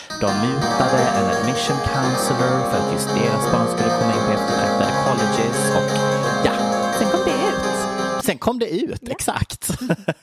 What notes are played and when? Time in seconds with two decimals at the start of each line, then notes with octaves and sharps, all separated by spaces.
0.10 D#4
0.27 D#3 A#3 F4
0.62 A#2 G3 A#3 D#4
0.71 C#4
0.80 C4
0.89 G#4
0.97 A#2 G3 A#3 A#4
1.15 C#5
1.32 D#3 A#3 C#5
1.44 A#4
1.55 A#4
1.67 D#3 A#3 G#4
1.86 C#4
1.94 D#4
2.03 A#2 G3 C4 F4
2.14 D#4
2.26 C#4
2.38 A#2 G3 C4
2.72 C#3 G#3 C4
3.07 C#3 G#3 C4 D#4
3.25 C#4
3.42 A#2 F3 A#3
3.77 A#2 F3 A#3 F4
3.90 D#4
4.01 C#4
4.13 A#2 G#3 C4
4.37 C#4
4.48 A#2 G#3 C4 D#4
4.65 C#4
4.83 C#3 G#3 C4
4.94 C#4
5.06 G#4
5.18 C#3 G#3 C4 G4
5.35 A#4
5.52 C#3 G#3 C4 C#5
5.65 C#5
5.71 C5
5.88 C#3 G#3 C4 A#4
5.99 C5
6.12 C#5
6.23 A#2 G#3 C4 C5
6.58 A#2 G#3 C4
6.72 C#5
6.83 C5
6.93 D#3 G3 C4 A#4
7.05 C5
7.16 C5
7.28 D#3 G3 C4 C#5
7.46 C5
7.63 C3 G3 C4 G#4
7.81 G#4
7.98 C3 G3 C4